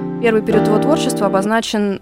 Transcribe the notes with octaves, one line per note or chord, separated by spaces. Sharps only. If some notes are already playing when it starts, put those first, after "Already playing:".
Already playing: D3 F3 C4 G4
E3 A#3 D4 G4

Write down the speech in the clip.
первый период его творчества обозначен